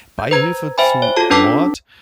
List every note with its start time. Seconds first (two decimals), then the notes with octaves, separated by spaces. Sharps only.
0.19 G6
0.31 B4 C5 A#5 G#6
0.78 C5 E5 G5 G#5 B5
1.02 C#5
1.16 F4 F#4 A4 A5
1.30 C#4 D4 B4 A5 D6 B6